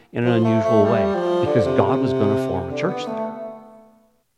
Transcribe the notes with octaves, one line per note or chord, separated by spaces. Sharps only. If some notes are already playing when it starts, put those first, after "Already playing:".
F3
A3
A3
G3
F3
D3
C3
C3
D3
B3
A3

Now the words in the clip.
in an unusual way because God was going to form a church there.